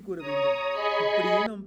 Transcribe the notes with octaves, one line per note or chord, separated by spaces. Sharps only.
C#5 A#5 D#6
G#4 D#5 G#5 B5 C#7